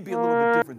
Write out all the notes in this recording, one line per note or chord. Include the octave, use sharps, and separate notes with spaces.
A#3